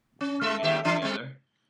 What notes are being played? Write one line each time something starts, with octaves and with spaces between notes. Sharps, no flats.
C#4
G#3 A4 E5
D#2 G4 E5
E3 D4
G3 A3 C4